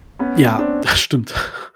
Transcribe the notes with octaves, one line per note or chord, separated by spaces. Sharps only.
B3 C#4
C4 D4